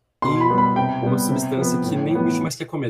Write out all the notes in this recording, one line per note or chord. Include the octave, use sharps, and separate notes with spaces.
B2 C6
B5
G3 B3
B5
C3 G5
G3 B3
C3
F3 B3
A2
E3 B3